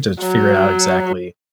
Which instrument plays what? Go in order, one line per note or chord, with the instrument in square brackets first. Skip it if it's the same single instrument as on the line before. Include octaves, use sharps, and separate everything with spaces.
[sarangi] F#3